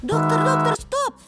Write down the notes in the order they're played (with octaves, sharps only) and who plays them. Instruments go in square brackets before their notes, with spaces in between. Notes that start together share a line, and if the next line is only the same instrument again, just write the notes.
[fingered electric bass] D#3 [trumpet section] G#3 D#4 F#4 B4 E5